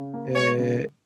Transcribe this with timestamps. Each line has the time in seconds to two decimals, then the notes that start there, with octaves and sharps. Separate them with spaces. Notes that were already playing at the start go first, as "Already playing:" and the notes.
Already playing: C#3
0.14 A#3
0.35 G#3 C#5
0.58 C#3